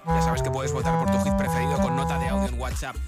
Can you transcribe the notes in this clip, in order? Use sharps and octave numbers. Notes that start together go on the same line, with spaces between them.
E3
C3
D3
E3
G3
G3
E3
G3
E3
G3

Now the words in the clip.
Ya sabes que puedes votar por tu hit preferido con nota de audio en WhatsApp